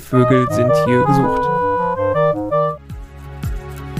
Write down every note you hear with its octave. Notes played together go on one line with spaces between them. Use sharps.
B2 D#5
D5
G#2 D#5
D#3 D5
G2 B4
F3 G#4
F2 B4
D3 F3
G2
F3
G2 C5
D#3 D5
G#2
D#3 D5